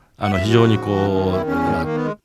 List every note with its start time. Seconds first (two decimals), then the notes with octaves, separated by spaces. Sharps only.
0.23 F#5
0.32 F#2 E5
0.49 C#3 F#4
0.65 G#2
0.80 E3
0.97 F#2
1.14 D#3
1.31 E2 E4
1.46 E2 C#4
1.64 D#3
1.79 D#3
1.84 A#3
1.95 B3
2.04 G#3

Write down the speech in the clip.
あの非常にこうまあ